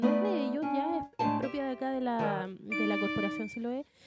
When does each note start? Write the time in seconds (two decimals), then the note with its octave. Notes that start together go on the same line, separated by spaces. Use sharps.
0.02 A3 B3 D#4 B4 D5
0.62 C#4 D4
1.19 A2 G#3 D4 G4 C5 A5
1.42 G4 C5 E5
2.19 D#3 G3 A#4
2.72 D#4 D5 D7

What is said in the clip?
No es de ellos, ya es, propia de acá de la, de la corporación, si lo es,